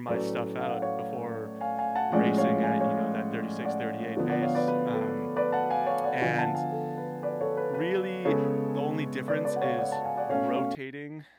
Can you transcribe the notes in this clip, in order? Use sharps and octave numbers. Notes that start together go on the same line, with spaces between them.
A2 F#3 A3 C#4 B4 D5
F5
F#5
C#5 F5
F5 G#5
F5 G#5
F#5 A5
A2 F3 G#3 C#4 D5 F#5
C#5 F5
F5 G#5
C#5 F5
D5 F#5
D3 F3 B3
D5 F#5
C#5 F5
B4 D5
B4
A4
B4 D5
F#5 A5
F5 G#5
C#5 F5
D5 F#5
D3 F3 B3 F5 G#5
F#5 A5
F5 G#5
A4
B4
B4 D5
A4 C#5
B4
B4
C#3 G#3 B3 A4 C#5
B4 D5
B4 D5
F#5
C#5 F5
D5 F#5
F#5 A5
F5 G#5
D5 F#5
B2 A3 C#4 C#5 F5
C#5 F5